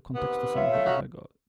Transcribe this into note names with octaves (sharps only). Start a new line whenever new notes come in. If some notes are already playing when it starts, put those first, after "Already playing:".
D#2 C3 B3
F4 C#5 E5
A3
C#4 D#4 F#4